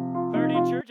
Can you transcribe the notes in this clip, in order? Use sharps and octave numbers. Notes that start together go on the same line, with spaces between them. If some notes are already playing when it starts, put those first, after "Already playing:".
Already playing: C3 F3
F4
C3 F3 D#4
F4